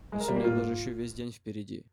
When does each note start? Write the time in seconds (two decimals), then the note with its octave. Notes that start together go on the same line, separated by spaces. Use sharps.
0.12 G#3
0.20 A#4
0.28 G3
0.37 A#3
0.45 F4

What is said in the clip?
То есть у меня mm-hmm. даже еще весь день впереди.